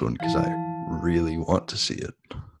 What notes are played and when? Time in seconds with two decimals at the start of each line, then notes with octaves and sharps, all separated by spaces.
0.20 E3 F3 E4 F5 A5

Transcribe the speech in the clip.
one because I really want to see it.